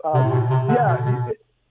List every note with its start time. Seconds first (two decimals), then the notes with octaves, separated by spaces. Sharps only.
0.14 C3
0.24 A2
0.32 B2
0.50 C3
0.68 D3
0.87 B2
1.05 B2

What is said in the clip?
Um, yeah, it,